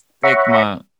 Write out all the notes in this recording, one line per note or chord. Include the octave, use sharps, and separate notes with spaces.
C#5 E5 F#5 A#5 B5 C#6